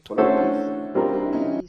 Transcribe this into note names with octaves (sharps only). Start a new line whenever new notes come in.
D#4
A3 C#4 D4 E4 F#4 A4 C5
D4
G3 C4 D4 F4 A#4
D4
E4
C#4 D#4